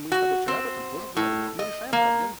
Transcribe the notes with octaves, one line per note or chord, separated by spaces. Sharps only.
F#4
C4
A2
D#5
A#3